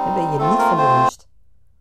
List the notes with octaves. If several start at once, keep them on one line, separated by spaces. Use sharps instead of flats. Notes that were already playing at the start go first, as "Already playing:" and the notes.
Already playing: G3 C4 D#4
A3 C4 F4 A4
A#3 A#4
C4 C5